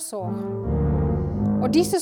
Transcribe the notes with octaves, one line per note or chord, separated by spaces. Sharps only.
A2 G3
F#1 D2 F3 A#3
G#1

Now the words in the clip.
sår. Og Disse